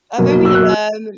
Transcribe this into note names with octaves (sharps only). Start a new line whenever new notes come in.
B2 F#3 A#3
E6
F#6